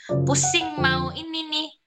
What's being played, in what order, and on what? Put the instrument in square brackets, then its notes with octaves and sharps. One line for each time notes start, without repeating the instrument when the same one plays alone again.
[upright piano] F#2 C#3 F3 D5
F#5
F#5
F2 D3 F3 G5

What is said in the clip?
Pusing mau ini nih.